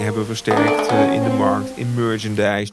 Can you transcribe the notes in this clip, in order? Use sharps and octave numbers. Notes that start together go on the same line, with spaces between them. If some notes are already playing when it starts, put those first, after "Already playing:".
Already playing: A#3
B3
A#3 D4
A3
A3
B3 C#4
C4